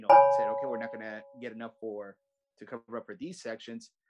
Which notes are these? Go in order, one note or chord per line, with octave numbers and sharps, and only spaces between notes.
C#5 G#5 B5